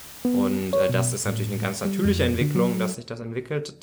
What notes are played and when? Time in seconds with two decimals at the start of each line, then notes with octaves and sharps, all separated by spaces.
0.25 B3
0.73 C#5
0.89 B2
1.26 A2
1.85 G3
2.05 F2
2.41 D3
2.55 F#3